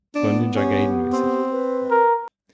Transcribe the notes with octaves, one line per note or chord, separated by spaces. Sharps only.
B3 D4
C#4 G4
C4
B4
A#4